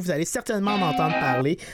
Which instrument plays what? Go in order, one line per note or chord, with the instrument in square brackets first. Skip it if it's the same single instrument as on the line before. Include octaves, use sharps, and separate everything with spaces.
[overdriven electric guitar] C4 [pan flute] F#5
[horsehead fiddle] D#5 G5 [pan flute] G#5